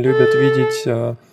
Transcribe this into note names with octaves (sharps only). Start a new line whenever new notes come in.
A4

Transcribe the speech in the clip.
любят видеть э,